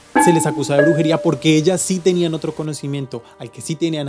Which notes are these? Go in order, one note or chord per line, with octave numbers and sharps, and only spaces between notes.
D4 D#4 G#5
D5